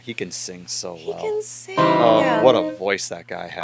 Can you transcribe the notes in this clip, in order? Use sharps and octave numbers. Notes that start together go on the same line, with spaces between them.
C#3 E3 G3 D#4 C5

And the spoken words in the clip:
He can sing so he well. can sing. Oh, yeah. what a voice that guy has!